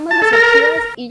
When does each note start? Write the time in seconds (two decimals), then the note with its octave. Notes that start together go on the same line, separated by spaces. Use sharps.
0.11 A5
0.22 A4
0.33 A#4